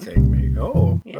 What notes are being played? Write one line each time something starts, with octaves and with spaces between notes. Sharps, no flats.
C2 A#2 C#3 G3
F#2 B2 E3 F3